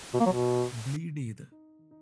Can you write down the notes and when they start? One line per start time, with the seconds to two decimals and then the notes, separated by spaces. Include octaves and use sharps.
0.14 B2
0.20 A#3
0.26 F#3
0.32 B2